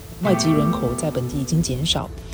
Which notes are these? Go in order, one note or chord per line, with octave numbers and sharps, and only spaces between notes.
B2 A3 G4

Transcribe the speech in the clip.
外籍人口在本地已经减少，